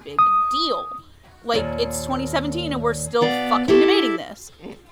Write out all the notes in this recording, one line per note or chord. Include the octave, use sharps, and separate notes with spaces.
D#6
D#2 A#2
B2 B3 D5 F5
E4 G4 A4